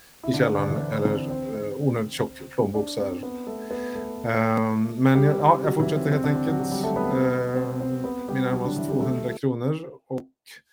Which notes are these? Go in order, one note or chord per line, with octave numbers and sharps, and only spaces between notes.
E4
D3 D4
D3 D4
E3 E4
C4 C5
C4 C5
C4 C5
D4 D5
C4 C5
B3 B4
A3 A4
B3 B4
A3 A4
G3 G4
G3 G4
F#3 F#4
E3 E4
C4
C4
D3 D4
C4
F#3 F#4
F#3 F#4
G3 G4
A3 A4
B3 B4
C4 C5
C4 C5
B3 B4
G3 G4
F#3 F#4
D3 D4
E3 E4
G3 G4
A3 A4